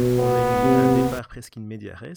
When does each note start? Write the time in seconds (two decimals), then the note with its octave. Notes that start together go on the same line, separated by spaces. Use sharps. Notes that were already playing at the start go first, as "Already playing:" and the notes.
Already playing: B2
0.18 B3
0.63 C3